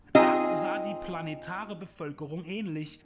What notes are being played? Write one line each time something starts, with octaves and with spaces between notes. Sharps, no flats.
C4 D#4 F4 G#4 D#5 G#5